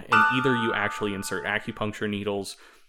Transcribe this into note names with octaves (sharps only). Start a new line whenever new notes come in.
A5 D6 D#6 F6 F#6 E7